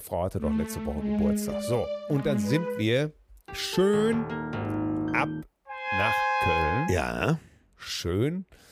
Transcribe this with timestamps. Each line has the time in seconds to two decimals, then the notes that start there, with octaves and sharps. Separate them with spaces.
0.38 A3
0.94 G#3
1.43 D5
2.06 G#3
2.42 B4
3.48 G4
3.73 A4
3.93 D#1
4.12 D#1
4.30 A#3
4.53 G#1
5.08 G6
5.69 C5 G#5